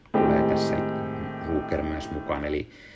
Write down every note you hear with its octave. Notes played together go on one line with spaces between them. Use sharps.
A2 D#3 G#3 C4 G4